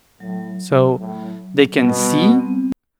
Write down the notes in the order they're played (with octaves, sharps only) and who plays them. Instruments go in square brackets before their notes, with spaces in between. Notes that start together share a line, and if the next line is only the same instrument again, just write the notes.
[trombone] A2 [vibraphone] F#3
[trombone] A2
[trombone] B2 [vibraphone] G3
[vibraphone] B3
C4
B3
C4